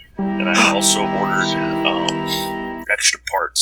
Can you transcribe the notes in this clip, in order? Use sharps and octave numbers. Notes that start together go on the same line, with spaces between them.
D#3 G3 B3 E4 G4 A#5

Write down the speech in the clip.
and I also ordered um, extra parts.